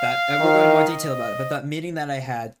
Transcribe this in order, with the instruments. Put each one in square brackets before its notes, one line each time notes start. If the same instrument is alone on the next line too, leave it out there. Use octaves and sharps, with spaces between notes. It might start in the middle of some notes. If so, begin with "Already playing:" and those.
Already playing: [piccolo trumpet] F5
[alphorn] D#3
[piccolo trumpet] D#5